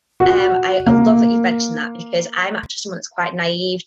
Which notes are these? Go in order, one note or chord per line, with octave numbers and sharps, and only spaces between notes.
F#4
A#3